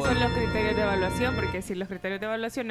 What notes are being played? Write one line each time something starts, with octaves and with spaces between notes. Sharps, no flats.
B1 F2 A#4 A6 C7 E7